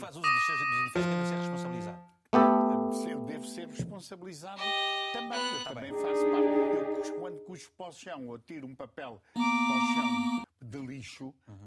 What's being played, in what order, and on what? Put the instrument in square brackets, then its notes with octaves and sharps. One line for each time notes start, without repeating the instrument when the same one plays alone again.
[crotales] D6 D#6 A#6 D#7
[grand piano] F3
[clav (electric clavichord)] A3 B3 G4 A4
[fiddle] G4 D#5
B3 F#6
[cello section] D4 D#4 G4 G#4
[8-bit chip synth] A#3 B3 [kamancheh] A#5 D6